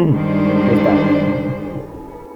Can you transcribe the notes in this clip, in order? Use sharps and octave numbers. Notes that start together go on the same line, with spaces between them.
G2 D#3 G#3 D4 C5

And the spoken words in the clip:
está.